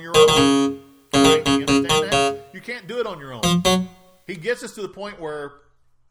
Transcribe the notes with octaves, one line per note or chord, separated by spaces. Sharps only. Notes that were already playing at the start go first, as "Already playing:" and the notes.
D#3
D#3
C#3
C#3
D#3
C#3
C#3
D#3
C#3
F3
F#3